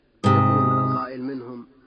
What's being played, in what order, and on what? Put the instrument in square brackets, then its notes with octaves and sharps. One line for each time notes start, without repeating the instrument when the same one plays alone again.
[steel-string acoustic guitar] G#2 C3 [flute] D#6